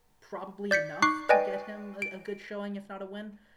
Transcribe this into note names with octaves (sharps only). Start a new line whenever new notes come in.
D5 G6 B6 C#7
D#4 C#6 D6 F#6 C7
B4 D5 D#5 G5 G#5
D7